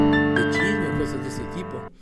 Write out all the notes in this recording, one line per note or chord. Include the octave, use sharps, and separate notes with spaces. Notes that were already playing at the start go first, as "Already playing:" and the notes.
Already playing: G2 D3 A3 D4
A6
G6
B6
A6